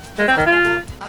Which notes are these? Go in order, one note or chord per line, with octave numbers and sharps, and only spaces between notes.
G#3
C4
D#3
F4